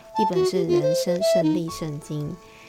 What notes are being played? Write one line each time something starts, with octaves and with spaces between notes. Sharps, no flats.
A5
F#4
G4
F4
C5
C5
E5
D#4